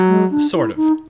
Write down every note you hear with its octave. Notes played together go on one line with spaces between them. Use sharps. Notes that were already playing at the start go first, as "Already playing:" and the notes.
Already playing: F#3
G#3
D4
E4
D#4